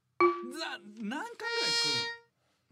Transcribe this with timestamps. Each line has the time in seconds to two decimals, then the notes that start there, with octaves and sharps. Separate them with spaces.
0.20 F4
1.44 A#4